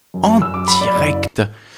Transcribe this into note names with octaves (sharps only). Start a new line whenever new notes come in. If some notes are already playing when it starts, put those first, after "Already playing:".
F#2
F#2 E6
D6
F#3 B5
D5
F#1 D5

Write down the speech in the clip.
en direct.